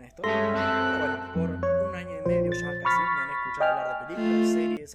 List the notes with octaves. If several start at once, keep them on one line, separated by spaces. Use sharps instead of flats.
G2 G#3 A3 C#4 A4 E5 C6 A#6
F#2 C4 A4 E5 E6 F#6
F2
C#5
A#1 F3 C5
A6
B5 C#6 F6 A6 B6
D#5 G5 G#5 F6
A3 F4